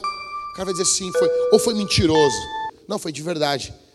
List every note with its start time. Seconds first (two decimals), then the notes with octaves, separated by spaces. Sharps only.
0.04 D6
1.15 B4
2.15 A5